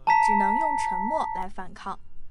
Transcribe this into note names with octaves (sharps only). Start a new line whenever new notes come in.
A5 A#5 B6